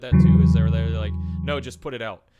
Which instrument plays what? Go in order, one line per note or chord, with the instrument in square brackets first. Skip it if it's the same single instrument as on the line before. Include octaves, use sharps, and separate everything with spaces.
[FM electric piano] E2 C#3 E3 F#3